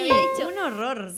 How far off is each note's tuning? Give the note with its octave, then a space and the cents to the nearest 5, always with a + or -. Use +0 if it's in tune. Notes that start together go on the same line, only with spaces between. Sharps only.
C5 +30